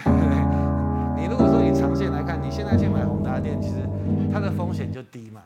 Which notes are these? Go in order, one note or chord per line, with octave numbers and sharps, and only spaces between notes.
E2 C#3 G#3
D#2 C#3 G3 C#4 E4
G1 G2 D#3 G#3
G2 D#3 G#3 B3